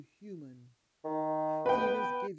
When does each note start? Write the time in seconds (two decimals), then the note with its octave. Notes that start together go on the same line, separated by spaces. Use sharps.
1.04 D#3
1.66 B3 B4 G5